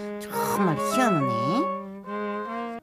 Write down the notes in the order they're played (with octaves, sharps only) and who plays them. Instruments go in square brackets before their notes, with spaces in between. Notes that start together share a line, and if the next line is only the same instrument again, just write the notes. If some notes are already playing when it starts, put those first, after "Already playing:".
Already playing: [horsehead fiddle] G#3
[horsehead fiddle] G#3 [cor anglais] A#4
[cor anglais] A#4
C5
C#5
E5
E5
[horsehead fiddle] G3 [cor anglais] C#5
[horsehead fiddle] G#3 [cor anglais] C5
[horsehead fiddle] A#3